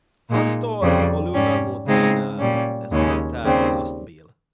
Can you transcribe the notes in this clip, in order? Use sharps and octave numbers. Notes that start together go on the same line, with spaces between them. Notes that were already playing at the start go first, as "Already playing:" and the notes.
A#2 G#3 D#4
F2 C#3 G3 C4
G#2 G3 C#4
C#3 G#3 C4 D#4
A#2 G3 C#4
D#2 C#3 G#3 C#4
D#2 C#3 G3 C4